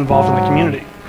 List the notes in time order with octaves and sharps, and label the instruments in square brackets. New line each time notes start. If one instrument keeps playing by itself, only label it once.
[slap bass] G#2 [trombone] F#3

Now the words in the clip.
involved in the community?